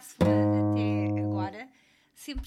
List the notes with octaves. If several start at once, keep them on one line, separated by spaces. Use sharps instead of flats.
F2 G#2